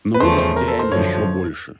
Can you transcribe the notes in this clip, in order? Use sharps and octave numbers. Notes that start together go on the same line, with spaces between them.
B4
E2 C#3 F3 A3 C5
C5
A#4
A4
C5
F#2 D3 F3 C#5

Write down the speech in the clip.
Но мы здесь потеряем еще больше.